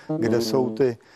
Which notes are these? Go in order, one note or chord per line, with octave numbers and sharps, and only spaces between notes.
D#3
E3
A2
A#2
A2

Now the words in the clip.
kde jsou ty,